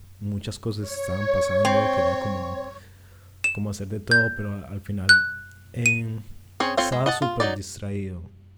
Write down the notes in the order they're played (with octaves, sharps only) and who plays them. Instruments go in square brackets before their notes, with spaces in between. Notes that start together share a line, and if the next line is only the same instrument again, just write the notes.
[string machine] C#5
[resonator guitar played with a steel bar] C4
[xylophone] E7
G6
F#6
D#7
[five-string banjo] C4 C#4 G#4 C#5
C4 F4 A4 C5 C#5
G#3
D#5 F#5 A5
F4
F#3 D#4 D5